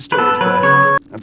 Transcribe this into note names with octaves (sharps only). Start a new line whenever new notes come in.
B4
B3 A4
F#3 B4
C#3 C#5